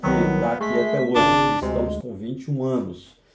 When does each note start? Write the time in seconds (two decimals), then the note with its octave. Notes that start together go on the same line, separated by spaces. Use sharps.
0.03 C2 D#3 F#3 B3
0.60 G#3 A3 B6
1.15 G#1 C#3 D4
1.61 D2 C3 G#3